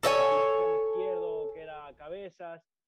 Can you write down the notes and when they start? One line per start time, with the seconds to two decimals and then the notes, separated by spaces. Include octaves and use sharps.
0.03 A4 C#5 E5 G#5